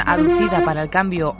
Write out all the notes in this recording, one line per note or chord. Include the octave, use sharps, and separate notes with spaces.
D4
D#4
F4